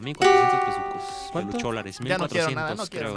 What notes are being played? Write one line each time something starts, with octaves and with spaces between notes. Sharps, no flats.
F#4 G4